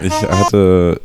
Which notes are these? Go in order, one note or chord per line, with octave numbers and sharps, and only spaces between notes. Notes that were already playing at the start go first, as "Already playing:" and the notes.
D#4
F4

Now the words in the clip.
ich hatte